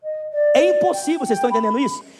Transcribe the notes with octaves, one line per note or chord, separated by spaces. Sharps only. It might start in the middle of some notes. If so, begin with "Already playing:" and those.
D#5
D5
G5
G5
B5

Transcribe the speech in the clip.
É impossível, vocês estão entendendo isso?